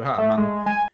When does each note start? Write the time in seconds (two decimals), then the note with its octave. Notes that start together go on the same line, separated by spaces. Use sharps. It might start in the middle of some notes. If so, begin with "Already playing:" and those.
0.18 A3
0.38 G#3
0.66 G#5